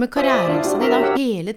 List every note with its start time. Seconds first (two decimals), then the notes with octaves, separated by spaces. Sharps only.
0.16 F4 C5 E5 G#5 D#6
0.31 D5 D6 D#6
0.46 D4 E4 F4
0.64 F#4 G4
0.81 A#4 E5 A#5
1.00 G4 C#5 F#5 E6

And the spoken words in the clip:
med karrierehelsa di? Da hele